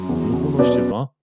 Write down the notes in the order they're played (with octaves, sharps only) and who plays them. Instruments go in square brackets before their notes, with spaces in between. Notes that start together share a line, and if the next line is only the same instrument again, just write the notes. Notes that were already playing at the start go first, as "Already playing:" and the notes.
Already playing: [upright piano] F#2
E2
E2
B2 B4 D5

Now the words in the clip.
Nu cunoști ceva,